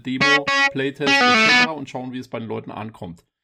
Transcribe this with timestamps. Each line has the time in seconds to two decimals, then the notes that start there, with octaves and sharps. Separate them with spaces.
0.21 C#4
0.48 C#4
1.07 C#4
1.21 B3
1.34 A3
1.49 B3